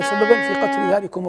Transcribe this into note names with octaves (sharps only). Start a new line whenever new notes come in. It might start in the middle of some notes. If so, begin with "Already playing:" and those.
Already playing: C#4